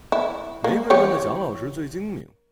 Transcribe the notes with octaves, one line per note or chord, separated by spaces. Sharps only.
E4
A#3
E3 G4 C#5